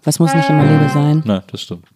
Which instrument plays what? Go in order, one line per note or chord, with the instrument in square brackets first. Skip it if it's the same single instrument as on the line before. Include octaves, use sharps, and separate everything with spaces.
[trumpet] C#4
[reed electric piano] A#2 G3 A#3 C#4 F4 [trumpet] C4